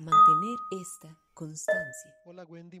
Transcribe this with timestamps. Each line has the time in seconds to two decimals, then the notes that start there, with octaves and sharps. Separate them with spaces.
0.12 D#6
1.68 D#5